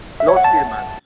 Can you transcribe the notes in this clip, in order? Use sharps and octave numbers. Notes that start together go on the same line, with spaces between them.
E5
C#5
F#5
A5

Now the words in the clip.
los firmantes.